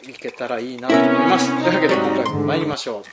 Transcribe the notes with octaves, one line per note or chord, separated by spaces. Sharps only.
C3 B3 C#4 E4 A#4 E5
C4 D#4
G#2 F#3 G3
G#2 D3 E3 C6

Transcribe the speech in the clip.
けたらいいなと思います。というわけで今回も参りましょう。